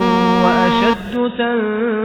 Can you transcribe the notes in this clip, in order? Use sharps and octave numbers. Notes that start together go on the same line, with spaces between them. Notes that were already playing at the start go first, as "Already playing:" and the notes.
Already playing: A#3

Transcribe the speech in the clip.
واشد